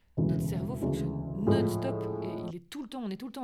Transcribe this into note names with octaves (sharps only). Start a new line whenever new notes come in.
E1 D2 C#3 E3
D2 C#3 E3 G#3
A2 F3 G#3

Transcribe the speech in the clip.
notre cerveau fonctionne non-stop et il est tout le temps, on est tout le temps